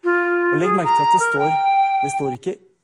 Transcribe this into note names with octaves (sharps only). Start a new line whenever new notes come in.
F4
G#4
A#5
A#4
G5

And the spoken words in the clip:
Og Legg merke til at det står, det står ikke